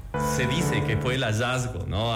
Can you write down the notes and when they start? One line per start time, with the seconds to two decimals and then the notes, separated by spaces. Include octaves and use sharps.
0.14 D2 B4
0.60 D3 G#3